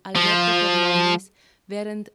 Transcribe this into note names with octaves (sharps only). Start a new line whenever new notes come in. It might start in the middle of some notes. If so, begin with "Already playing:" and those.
F3